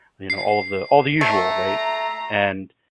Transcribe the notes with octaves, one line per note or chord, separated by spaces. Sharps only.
C7
A3 A#5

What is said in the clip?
you know, all of the all the usual, right? And